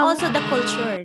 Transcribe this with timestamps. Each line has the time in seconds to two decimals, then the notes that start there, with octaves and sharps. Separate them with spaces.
0.19 D2
0.34 D3 G#3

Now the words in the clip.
ang- also the culture,